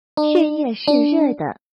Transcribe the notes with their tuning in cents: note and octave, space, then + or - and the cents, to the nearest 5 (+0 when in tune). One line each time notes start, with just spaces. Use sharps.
D4 +45
D4 -5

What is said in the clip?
血液是热的，